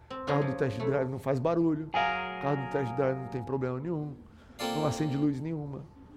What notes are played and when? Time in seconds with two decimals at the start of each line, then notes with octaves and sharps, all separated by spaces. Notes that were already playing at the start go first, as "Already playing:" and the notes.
0.10 C4
0.27 F3 C#4 E4 G4 G#4 A#4
0.41 F3
0.80 F2 A3
1.94 F#3 G#4 A#4 F5 G#5
4.59 A#3 C4 F4 A4 D5 F5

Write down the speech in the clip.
O carro do test drive não faz barulho o carro do test drive não tem problema nenhum, não acende luz nenhuma.